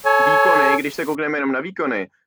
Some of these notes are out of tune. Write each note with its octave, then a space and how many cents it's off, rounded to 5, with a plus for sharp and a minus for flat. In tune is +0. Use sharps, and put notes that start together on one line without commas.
A4 -10 C#5 +0 G#5 +30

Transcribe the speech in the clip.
výkony, když se koukneme jenom na výkony,